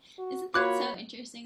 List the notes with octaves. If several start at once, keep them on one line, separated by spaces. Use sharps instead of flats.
F#4
A#3 F4 F#4 C#5 B5 D6 F#6 G#6